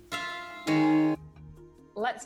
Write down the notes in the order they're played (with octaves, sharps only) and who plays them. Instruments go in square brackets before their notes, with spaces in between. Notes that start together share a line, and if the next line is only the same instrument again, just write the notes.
[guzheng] F4 E5 F5
[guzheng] D#3 G#3 C#5 [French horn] D#4